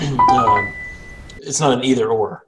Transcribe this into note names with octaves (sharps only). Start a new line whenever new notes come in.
B5
G5
D#6
B5
B6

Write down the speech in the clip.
um, it's not an either or.